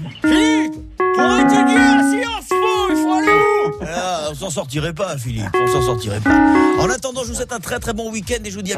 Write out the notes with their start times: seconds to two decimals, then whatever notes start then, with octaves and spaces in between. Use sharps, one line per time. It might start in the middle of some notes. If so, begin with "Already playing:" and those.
0.24 D#4
1.00 F#4
1.19 B3
1.38 C#4
1.56 B3
1.76 C#4
2.51 F#4
2.89 D#4
3.27 G#4
5.54 F#4
6.26 C#4
6.30 D#4
6.55 F#4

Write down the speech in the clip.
Philippe pour étudier à Sciences Po, il faut aller où? Ah, On s'en sortirait pas, Philippe, on s'en sortirait pas. En attendant, je vous souhaite un très très bon week-end et je vous dis à